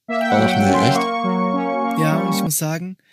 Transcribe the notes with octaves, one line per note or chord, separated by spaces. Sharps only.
A#3 E5
G5
F#5
F#3
G5
C#4
C6
A#3 C#6
F#3
C#4
A#3
G3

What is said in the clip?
Ach nee, echt? Ja, und ich muss sagen,